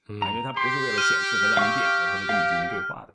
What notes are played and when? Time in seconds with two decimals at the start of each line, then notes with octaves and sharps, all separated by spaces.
0.22 A#5
0.57 G4 C6
0.98 F6 D#7
1.57 F5 C#6 E6
2.29 F5